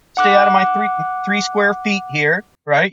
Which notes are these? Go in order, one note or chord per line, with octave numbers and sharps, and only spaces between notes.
F#5 D6 F#6